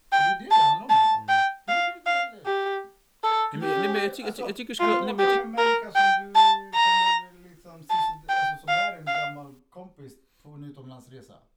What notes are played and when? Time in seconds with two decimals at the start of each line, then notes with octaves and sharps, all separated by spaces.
0.12 G5
0.51 A5
0.90 A5
1.29 G5
1.68 F5
2.06 F5
2.46 G4
3.23 A4
3.63 G4
4.80 F4
5.19 G4
5.58 A#4
5.95 G5
6.35 A5
6.74 A#5
7.90 A5
8.29 G5
8.68 F5
9.07 F5